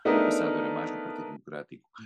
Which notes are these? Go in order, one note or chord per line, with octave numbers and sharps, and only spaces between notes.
A3 B3 D4 D#4 G#4 A#4